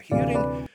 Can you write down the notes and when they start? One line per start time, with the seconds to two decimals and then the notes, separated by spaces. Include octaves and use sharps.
0.11 D2 C3 E3 D5 F5
0.35 B4 D5